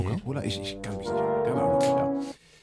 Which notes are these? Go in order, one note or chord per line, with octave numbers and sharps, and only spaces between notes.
G2
D3 G3 A3 A#3 F4 A#4
C3 E3 B3 C#4